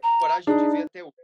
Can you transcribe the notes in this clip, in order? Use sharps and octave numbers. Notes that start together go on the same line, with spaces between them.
A#5
D4 D#4 G#4